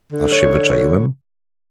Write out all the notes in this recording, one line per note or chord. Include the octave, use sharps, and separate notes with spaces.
D3
C#5